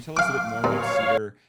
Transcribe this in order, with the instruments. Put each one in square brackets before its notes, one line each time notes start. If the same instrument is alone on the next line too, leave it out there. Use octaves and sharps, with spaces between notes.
[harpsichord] F5 D6
[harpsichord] A#2 [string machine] C#5 F5